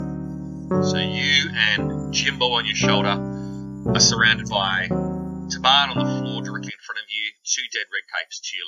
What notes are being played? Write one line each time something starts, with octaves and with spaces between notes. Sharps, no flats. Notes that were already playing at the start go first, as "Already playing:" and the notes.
Already playing: D2 D3 F#3 C4 D#4
G2 D3 F#3
D#2 D3 G3 C4
C2 C3 G3 D4
C2 A#2 F#3 A3
D#2 D#3 F#3 C4
C3 G3 D4